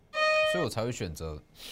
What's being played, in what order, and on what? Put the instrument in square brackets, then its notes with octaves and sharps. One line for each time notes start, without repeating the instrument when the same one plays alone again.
[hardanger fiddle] D#5